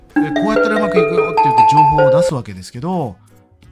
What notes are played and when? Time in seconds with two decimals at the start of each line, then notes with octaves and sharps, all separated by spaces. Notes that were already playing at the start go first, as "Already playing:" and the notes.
0.16 D4
0.36 E5
0.56 B4
0.76 E5
0.96 A4
1.18 A4
1.37 A5
1.58 A5
1.77 A5
1.98 C5